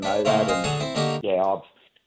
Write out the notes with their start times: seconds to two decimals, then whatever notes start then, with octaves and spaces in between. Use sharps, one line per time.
0.02 D4 B4 C#5
0.25 A2 C#3 A3 A#3 E4 F4
0.48 C5 D#5 F5 G5 G#5
0.64 D3 F#3 G#4 F#5 G#5 A5
0.80 C4 E4
0.95 D3 A#3 D#4 F#4 G4